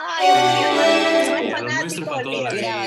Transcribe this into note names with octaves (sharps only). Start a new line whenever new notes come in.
D4 F#4 G4 F#5
E4 E5